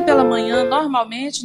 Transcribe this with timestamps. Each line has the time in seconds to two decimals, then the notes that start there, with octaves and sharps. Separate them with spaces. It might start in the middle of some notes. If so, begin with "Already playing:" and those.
Already playing: F4
0.10 A4
0.19 C5
0.53 C5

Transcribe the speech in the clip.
pela manhã, normalmente.